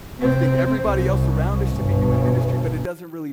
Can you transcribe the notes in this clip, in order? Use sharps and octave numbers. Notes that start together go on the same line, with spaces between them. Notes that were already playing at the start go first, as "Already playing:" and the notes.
C3 C4
C2
G1 B2